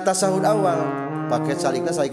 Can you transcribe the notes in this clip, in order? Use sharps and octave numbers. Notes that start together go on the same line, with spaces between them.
D#3
C#3
D#3
F3